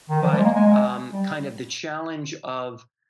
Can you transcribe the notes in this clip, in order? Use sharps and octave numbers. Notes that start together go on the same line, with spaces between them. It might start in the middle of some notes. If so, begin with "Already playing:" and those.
D#3
F3
G3
G#3
A#3
G#3
G#3
G3